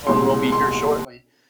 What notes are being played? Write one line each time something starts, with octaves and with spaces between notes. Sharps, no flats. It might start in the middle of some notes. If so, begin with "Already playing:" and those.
C2 A#2 G#3 C6
C6